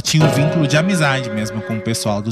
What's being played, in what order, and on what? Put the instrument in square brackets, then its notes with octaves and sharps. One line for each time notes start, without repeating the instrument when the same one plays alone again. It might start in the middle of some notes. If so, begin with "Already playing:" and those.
[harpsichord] A2 E3 B3 [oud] F#3 C#4 [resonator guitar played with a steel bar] G#3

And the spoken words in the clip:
tinha o vínculo de amizade mesmo com o pessoal do